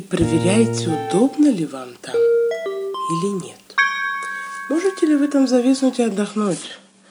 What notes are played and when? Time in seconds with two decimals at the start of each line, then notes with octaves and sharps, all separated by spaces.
0.21 A#2 A#4
0.89 A4 G5
2.14 A#4
2.51 E5
2.66 G4
2.94 C6
3.78 C#6 G6 G#6 C#7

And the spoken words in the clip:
проверяйте, удобно ли вам там или нет. Можете ли вы там зависнуть и отдохнуть?